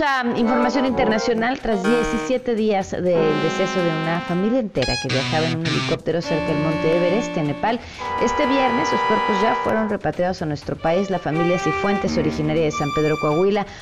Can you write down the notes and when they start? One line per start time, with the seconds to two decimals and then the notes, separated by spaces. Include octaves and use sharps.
0.23 G#2 B3
0.43 B3 D4 A4 C5 E5 F#5
0.70 D#4 G4 A4 B4 C5
0.88 D#2 D#3 F#3 A3 B3 C#4
1.12 A#3 C5 F5 G5
1.29 G#2 F3
1.70 A#3
1.84 D#3
3.15 F#3 G#3 C4
4.83 G#5
5.10 B2
5.66 C3
6.23 F3 D4 C#5
8.01 G3 B3 A#4 G#5 B5
10.80 D5
11.32 G4
12.07 D#2
12.72 D6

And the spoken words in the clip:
a información internacional. Tras 17 días del deceso de una familia entera que viajaba en un helicóptero cerca del monte Everest, en Nepal, este viernes sus cuerpos ya fueron repatriados a nuestro país. La familia fue originaria de San Pedro Coahuila,